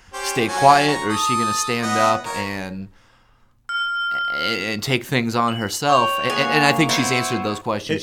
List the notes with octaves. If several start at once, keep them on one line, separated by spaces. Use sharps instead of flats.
C#4 G4 C5
F#3 C#4 G#5
A#5 C#6
A4 D#6
B3 D#5
A#4 C#5
F6
F#7
C#5 G5 C#6 F7
A#3 G#4 F#5
B3 E4 C5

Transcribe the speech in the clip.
stay quiet or is she going to stand up and and take things on herself. And, and, I think she's answered those questions.